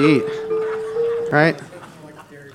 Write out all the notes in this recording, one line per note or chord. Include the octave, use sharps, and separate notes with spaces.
A4
A4
A#4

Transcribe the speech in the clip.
to eat. Right?